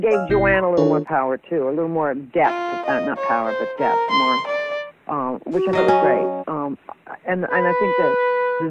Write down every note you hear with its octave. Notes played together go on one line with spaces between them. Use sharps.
C#5 D#5 F5 G#5 E6 F6
G1 B2 E4 G6 A#6 C7
B5 C6
D#3 D4 F4 A4 A#4 C#5
F4
D#5
C#5
C5
A#4
C6
D5
F#4
F#3 D#5 F5
C#4
B4